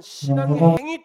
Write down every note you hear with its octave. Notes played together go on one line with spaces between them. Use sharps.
D3
C#3
D3
E3